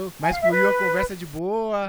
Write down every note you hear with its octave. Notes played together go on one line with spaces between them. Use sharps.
G#5
F5
E5
B4